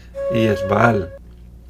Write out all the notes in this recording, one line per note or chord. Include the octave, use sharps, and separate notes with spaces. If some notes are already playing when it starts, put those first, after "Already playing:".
C#5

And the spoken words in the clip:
y Esbaal.